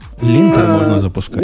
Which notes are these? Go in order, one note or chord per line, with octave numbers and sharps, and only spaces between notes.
E4